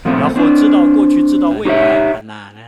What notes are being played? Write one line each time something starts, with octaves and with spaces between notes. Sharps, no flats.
A#2 F3 A3 C4
C4 D4
D#4 G4 G#4 C#5 E5